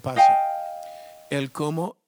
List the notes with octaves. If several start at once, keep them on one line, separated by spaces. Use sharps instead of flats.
D#5 F5 G5 G#5